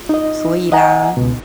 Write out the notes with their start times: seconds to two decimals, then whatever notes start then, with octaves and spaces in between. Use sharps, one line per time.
0.09 D#4 D#5
0.72 D#5 F#5 G#5 A#5
1.17 C#2 B2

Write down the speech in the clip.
所以啦，